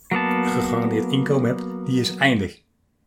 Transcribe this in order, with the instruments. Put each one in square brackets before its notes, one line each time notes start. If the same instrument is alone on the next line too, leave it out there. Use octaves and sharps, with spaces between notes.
[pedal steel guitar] F#3 A#3 B3 A5